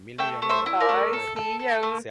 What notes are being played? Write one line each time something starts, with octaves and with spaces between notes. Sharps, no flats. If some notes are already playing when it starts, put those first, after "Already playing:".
A3 E5 G5
A3
C5 E5
E4
A#4 D5
A3
A4
A4
A4
A3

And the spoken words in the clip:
mil millones de dólares. Ay, sí, ya se